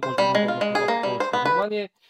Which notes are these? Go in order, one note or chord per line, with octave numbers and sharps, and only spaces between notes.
C5
G3
G#3
F4
G#3
G#4
A#3
G3
C5
B3
B4